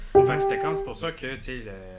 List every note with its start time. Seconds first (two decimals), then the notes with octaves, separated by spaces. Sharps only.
0.15 G4